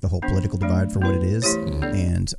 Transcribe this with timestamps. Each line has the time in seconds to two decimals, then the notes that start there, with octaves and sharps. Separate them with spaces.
0.22 E3 B3 D4
0.62 F#3 A3 D4
1.02 B3 E4 B4
1.42 E3 A3 E4 G4 C#5
1.82 B3 D4 A4 D5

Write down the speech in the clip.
the whole political divide for what it is, and